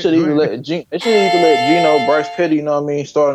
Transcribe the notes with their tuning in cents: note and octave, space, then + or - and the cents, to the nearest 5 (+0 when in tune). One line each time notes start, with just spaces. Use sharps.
A4 +0 F5 +0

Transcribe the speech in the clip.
should either ahead. let G- they should either let Gino, Bryce Petty, you know what I mean, start